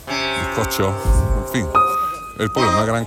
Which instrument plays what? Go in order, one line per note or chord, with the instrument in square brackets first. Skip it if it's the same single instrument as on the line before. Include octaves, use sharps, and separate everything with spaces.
[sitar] C3 C#4
[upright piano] D#6
[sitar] C4 D#4 D#5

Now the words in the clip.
bizcochos, en fin. El pueblo no es gran